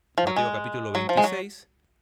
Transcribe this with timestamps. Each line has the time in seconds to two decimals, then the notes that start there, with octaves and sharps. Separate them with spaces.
0.18 F3
0.27 F#3
0.36 G#3
0.95 F#3
1.09 F3
1.17 G#3
1.24 F#3